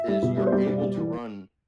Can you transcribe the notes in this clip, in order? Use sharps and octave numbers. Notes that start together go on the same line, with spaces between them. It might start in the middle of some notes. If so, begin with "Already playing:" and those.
Already playing: E5
G3
B2
G3
C5
G3 D5
G3
G3
E3